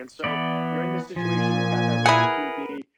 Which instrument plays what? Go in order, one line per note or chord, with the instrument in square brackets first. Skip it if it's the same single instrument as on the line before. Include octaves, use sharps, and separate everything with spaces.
[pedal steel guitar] E3 B3 D5
[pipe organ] A#2 G#5 [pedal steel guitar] F3
[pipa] E4 G#4 [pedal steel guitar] A#4 B4 F#5